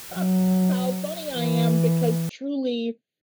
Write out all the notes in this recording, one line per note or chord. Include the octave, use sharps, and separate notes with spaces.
F#3
E3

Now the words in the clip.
how funny I am because truly,